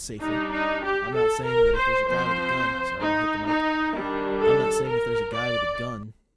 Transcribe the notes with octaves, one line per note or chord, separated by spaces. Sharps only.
G3 D4 D#4
D#4
G4
A4
A#4
C5
F3 C4 C5
D#4
D#4
D#3 G3 D4
A4
A#4
D5